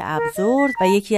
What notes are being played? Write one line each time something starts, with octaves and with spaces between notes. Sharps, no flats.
A#4
D#5
B6
A#5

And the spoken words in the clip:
ابزورد و یکی